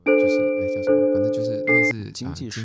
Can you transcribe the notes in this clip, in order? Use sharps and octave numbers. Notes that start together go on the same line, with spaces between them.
D4 A4 C5 D7
D4 A4 C5
D4 A4 C5 C7